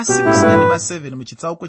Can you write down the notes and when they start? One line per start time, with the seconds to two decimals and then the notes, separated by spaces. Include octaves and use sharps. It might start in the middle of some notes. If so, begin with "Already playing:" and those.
0.09 B2 G4
0.25 A2 E4
0.34 G2
0.42 A2 B4
0.51 E3